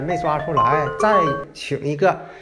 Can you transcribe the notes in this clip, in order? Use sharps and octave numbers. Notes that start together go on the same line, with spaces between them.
F5
E5
D#5
C6
A4
C5
G#4
C#6
C#5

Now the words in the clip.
没抓出来，再请一个